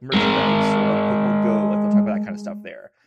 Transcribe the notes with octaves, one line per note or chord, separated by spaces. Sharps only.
G#3 A#4